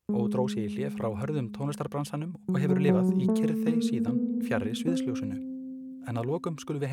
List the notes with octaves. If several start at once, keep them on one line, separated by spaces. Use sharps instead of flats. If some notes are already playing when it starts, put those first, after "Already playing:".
G#3
F#3
F#3
F#3
G3
A3
A#3
B3
C4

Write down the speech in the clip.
og dró sér í hlið frá hörðum tónlistarbransanum og hefur lifað í kyrþei síðan fjarrri sviðsljósunu. En að lokum skulum við